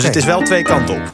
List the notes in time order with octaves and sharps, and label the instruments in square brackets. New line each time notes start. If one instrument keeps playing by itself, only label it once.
[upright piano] D2 G5 D7
[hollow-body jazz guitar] D4 [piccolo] A#6
[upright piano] E2 D4 D#6 [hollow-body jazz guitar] D5 D#5 F5